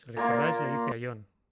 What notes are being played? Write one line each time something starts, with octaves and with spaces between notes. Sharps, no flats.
A#2 A#3 F4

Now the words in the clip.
Si recordáis, le dice a John,